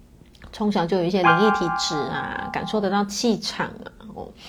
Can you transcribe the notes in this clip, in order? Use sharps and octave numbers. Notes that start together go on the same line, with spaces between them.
G5 G#5 C6 D6 F6 G6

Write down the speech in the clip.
从小就有一些灵异体质啊，感受得到气场啊，哦，